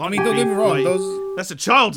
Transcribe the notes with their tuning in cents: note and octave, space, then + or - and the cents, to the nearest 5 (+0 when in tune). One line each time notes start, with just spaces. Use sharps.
G4 -10 G#5 +0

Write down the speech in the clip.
I mean, don't get me wrong; those that's a child's.